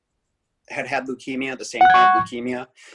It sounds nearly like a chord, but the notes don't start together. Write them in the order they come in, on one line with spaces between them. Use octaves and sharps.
F#5 F#6 G#6 C#6